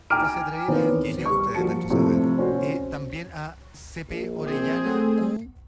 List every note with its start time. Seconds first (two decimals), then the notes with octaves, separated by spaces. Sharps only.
0.10 G5 G#5 A#5 D6 F6 D7
0.68 D#3 E3 B3 C4 C#5
1.26 G3 C#6
1.55 F3 G3 A#3 F#4 A5 C#7
1.90 A2 C3 F3
2.37 C4 C#4 F#4 C5
4.09 A#1
4.46 C4 G#4
4.85 A3